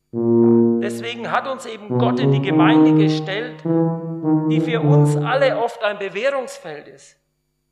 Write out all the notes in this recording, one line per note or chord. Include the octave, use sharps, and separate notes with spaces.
A#2
B2
C#3
D#3
E3
D#3
E3
D3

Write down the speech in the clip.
Ja, deswegen hat uns eben Gott in die Gemeinde gestellt, die für uns alle oft ein Bewährungsfeld ist.